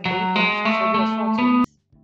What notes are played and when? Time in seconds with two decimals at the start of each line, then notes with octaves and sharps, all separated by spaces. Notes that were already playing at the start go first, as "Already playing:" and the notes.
0.06 F#3
0.36 G#3
0.65 A3
0.94 A3
1.38 B3